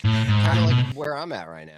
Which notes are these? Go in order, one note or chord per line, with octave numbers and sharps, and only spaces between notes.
A2
G#2
A2
B2